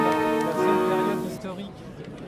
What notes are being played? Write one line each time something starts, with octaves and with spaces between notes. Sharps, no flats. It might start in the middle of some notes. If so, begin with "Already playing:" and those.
Already playing: D#3 A#3 D#4 A4 D#5
D#3 F#3 A#3 D#4